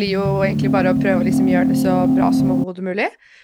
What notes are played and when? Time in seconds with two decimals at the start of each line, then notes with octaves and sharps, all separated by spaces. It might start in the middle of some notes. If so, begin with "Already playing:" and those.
0.07 F#3
0.25 D3
0.43 A3
0.61 C4
0.79 F#3
0.96 D3
1.14 A3
1.32 C4
1.50 F#3
1.68 D3
1.85 A3
2.04 C4
2.21 F#3
2.39 D3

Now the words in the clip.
blir jo egentlig bare å prøve å liksom gjøre det så bra som overhodet mulig.